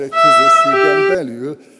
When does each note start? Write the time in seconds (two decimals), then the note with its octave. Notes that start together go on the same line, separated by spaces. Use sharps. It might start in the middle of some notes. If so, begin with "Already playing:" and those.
0.15 E5
0.72 G4